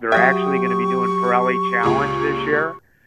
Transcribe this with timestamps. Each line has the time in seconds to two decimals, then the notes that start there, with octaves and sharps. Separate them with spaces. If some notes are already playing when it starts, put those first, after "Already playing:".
0.12 F#3 G4 E5 G5 C#6 D#6
1.83 C#2 A#2 G#4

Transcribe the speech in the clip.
They're actually going to be doing Pirelli Challenge this year